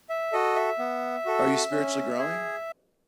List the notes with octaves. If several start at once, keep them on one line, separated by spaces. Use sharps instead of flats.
E5
F#4 A4 D#5
E5
B3
F#4 A4
C#4
G#4